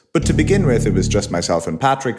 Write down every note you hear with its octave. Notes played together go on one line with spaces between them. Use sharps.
D1 D2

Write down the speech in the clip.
But to begin with, it was just myself and Patrick.